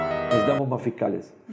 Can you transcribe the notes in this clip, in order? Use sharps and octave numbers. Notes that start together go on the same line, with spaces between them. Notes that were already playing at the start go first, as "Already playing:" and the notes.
Already playing: E2 D#3 G3 B3 E5 F#5
D#5
D#5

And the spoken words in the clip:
Necesitamos más fiscales.